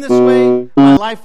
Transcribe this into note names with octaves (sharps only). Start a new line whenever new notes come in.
B2
C#3